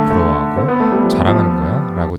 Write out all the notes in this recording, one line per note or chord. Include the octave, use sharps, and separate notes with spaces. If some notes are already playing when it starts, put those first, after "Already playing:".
Already playing: D3 A3
A3
C4
B3
A3
G3
F3
F3